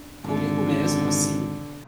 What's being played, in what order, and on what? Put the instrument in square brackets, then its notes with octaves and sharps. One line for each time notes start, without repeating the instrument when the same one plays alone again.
[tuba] G#1 [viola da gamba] D3